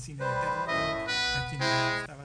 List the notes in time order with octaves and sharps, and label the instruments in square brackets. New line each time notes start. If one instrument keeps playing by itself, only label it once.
[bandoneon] G3 B4 C5
[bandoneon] F#2 A2 E5 [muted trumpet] D#5
[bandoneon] B3 [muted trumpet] B4
[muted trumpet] G#3 [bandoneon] E4 C5 G5